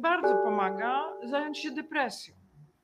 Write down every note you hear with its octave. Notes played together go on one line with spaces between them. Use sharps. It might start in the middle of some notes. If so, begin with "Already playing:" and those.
F#4 G4 A4 D5 G#5 F#6